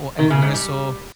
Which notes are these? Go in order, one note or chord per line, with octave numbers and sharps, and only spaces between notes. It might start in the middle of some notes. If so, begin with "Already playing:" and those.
D#3
C#3
G#2
G3